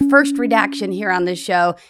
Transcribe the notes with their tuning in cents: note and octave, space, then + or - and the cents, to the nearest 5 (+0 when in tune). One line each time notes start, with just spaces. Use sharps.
C#4 +30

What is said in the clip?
first redaction here on this show.